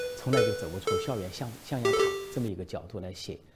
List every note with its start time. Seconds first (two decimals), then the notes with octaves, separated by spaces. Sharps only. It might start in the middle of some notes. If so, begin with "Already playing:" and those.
Already playing: B4
0.33 A4
0.37 B4
0.87 A4
1.85 G4
1.93 A4
1.99 G4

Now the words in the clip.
从来就走不出校园象象牙塔这么一个角度来写